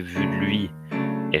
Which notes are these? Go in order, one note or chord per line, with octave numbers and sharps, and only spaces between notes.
C#3 F#3 A3 D4
D#2
C#3 F#3 A3 D4